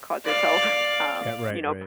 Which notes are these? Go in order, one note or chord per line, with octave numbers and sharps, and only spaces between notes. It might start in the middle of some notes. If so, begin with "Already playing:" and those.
D5 F5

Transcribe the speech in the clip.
cause yourself, um, yeah, right, you know, right.